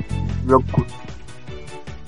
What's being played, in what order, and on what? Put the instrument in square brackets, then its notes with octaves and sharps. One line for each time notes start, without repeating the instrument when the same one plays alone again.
[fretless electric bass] F1